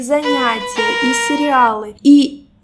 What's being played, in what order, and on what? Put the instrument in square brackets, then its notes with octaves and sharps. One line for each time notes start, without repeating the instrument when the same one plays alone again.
[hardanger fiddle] B4
A#4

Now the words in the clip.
занятия, и сериалы, и